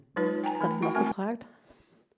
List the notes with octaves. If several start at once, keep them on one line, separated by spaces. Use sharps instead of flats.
F#3 G#3 D#4 F4 B4
G5 G#5 A#5
E3 A3
E4 F#4 F#5 G5
A3 C4 F#4 A#4 G#5 A5